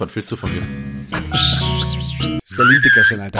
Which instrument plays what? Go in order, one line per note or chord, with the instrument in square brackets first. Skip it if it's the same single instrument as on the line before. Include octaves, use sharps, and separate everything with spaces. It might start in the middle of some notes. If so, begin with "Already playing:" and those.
[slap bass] C#2 G2 B2
D#2 D3 D#3
[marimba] D2 C3 E3
[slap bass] D2 F#3 [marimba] E5 A#5 C#6
[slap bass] C#3 A#3 [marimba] D#4 E4 E5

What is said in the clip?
Was willst du von mir? Das Berlin-Dickerchen, Alter.